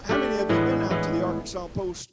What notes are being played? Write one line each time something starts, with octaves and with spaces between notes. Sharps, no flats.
A3 D4 G4
A2 E3 G#3 B3
A2 E3 G#3 B3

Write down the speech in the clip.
how many of you been out to the Arkansas Post